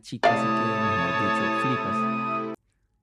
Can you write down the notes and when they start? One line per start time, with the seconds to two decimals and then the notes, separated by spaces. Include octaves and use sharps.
0.23 C3 A3 E4 C#5 D5 F5 A5 D#6